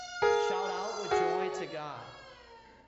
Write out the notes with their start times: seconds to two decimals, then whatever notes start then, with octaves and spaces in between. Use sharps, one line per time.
0.22 G#4 A#4
1.11 F#4 G#4